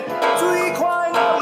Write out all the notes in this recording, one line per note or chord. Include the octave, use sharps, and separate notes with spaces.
C#3 F3 A#3 E4
C#3 F3 A#3 E4